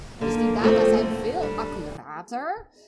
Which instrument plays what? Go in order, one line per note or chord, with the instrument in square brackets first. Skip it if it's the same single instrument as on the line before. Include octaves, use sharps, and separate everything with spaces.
[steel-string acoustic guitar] D3 [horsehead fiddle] A#3
[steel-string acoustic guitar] F3 A3 C4
D3
G3 D4